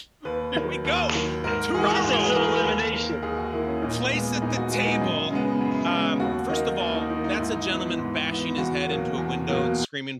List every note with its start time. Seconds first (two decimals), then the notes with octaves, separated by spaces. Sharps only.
0.25 D#2 B4
0.55 D#3 F#3
0.84 D#2
1.14 D#3 F#3
1.44 G#2 A#4
1.74 E3 G#3 G#4
2.03 G#2 F#4
2.19 G#4
2.26 B4
2.33 E3 G#3 A#4
2.48 B4
2.63 D#2 A#4
2.93 D#3 A#3 A#4
3.22 D#2 G#4
3.37 F#4
3.52 D#3 A#3 E4
3.67 C#4
3.82 A#2 D#4
4.12 G#3 B3
4.42 A#2 D#4
4.57 F#4
4.71 G#3 B3
4.86 D#4
5.01 F#2
5.31 C#3 G#3 B3
5.61 F#2
5.90 C#3 G#3 B3
6.20 D#2 F#4
6.49 D#3 A#3 D#5
6.80 D#2
6.95 D#4
7.10 D#3 A#3 D#4
7.24 D#4
7.39 G#2 E4
7.51 D#4
7.62 E4
7.69 E3 B3
7.99 G#2
8.29 E3 B3
8.58 E2 F#4
8.87 B2 F#3 A#3
9.18 E2
9.48 B2 F#3 A#3